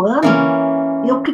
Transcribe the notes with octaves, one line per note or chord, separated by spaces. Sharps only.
E3 A#3 C#4